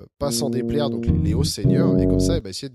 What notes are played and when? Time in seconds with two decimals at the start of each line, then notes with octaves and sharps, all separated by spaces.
0.23 A#2
1.07 D#1 F2 D#3
1.64 F#2 C3 E3 G3
1.98 G1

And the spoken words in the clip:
pas sans déplaire donc les, les hauts seigneurs et comme ça eh ben, essayer de